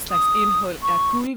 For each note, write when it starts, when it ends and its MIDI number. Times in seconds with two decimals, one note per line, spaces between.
0.11 0.60 87
0.82 1.17 85